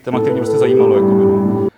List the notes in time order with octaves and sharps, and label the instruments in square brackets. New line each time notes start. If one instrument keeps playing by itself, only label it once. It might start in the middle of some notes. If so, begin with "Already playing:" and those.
[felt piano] A2 [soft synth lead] A4
[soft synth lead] B4
A4
G4
[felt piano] A2 [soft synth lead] G4
[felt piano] G2
G2
G2
A2